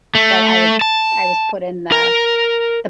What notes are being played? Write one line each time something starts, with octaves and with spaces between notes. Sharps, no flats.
A3
A5
A#4